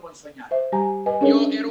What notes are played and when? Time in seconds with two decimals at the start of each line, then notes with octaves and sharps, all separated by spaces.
0.51 C5 E5
0.72 G3 G4 G#5 A#5
1.06 B4 D#5 G#5
1.21 C#4 D4 G#4 A#4 C#5